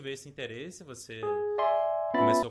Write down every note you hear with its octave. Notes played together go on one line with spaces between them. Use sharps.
G#4
D5 E5 G#5 C6
B3 C#4 F4 E5 B5 A6